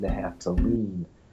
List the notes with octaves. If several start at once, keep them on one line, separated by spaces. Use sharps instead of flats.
C4
C4